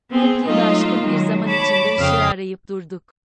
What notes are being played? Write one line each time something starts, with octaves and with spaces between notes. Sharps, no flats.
B3 C4 G#4
F#3 G#3 A3 D#4 F4
D#3 F#3 G#3
C#5 A5 B5 D6
F2 C#3 F5 G5 D#6